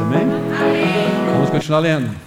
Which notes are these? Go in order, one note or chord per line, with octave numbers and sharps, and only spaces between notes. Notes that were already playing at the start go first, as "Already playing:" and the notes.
Already playing: E3
G#3 C#4 E4 G#4
B2
G#3 C#4 E4 G#4
E3 F#3
G#3
F#3 G#3 B3
E3
E3 F#3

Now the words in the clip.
Amém? Amém? Vamos continuar lendo.